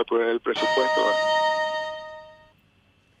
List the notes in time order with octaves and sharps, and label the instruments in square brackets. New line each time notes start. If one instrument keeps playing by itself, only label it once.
[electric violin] D#5 A#5